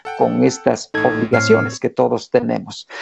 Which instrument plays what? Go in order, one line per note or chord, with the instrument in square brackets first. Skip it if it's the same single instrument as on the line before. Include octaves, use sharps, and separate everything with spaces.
[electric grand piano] A4 F#5 G5
[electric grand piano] A1 A2 [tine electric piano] D#4 A4 G#6
[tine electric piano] A2 C7 [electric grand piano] C4 C#5 [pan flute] F6